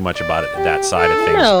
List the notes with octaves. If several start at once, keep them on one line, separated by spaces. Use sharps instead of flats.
D5
G4
A4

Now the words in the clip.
much about it that side of things No.